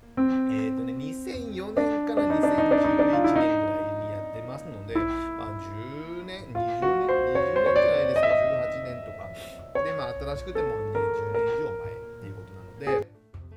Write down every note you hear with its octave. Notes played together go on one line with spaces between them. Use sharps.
C4
D4
D4
D#4
D4
D#4
D4
D#4
D4
F4
E4
D#4
E4
F4
F#4
C5
C#5
C5
C#5
D5
D#5
E5
D#5
C#5
A4
A#4
A#4
G#4